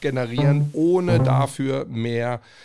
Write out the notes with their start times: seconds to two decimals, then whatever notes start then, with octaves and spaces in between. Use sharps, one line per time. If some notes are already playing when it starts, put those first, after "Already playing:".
0.38 D3
1.09 A#2
1.19 C3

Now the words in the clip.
generieren, ohne dafür mehr